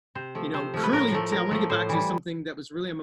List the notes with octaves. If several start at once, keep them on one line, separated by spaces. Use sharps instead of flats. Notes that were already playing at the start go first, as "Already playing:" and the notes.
C3 C5
F3 A3
C3 C5
F3 A3
B4
A2 A#4
F3 A3
A2 A#4
F3 A3
A2 C5
E3 G3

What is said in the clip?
You know, currently I want to get back to something that was really on my